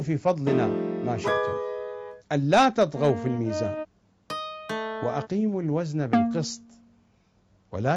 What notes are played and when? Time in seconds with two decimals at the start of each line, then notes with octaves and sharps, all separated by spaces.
0.47 F3 G3 A3 D#4
1.24 G#4 B4 D#5 D6 G#6
2.93 A#3
3.46 D#4
4.30 D#5
4.69 A3
6.13 A#3